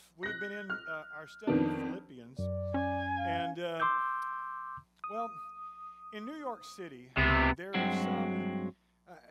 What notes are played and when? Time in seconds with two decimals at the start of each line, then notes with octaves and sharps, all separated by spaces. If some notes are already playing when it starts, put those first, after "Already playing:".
0.23 F#6 A#6
0.70 F6
1.47 F2 D#3 B3 D4
2.39 F#2 D5
2.74 C#4 G#5
3.18 F5
3.80 C6 D6 E6 G6
5.04 D#6
7.18 C#2 C3 B3
7.74 G2 F#3 G#3 C4 F#4